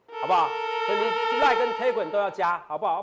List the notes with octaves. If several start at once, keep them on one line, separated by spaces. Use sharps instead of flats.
A4 A#4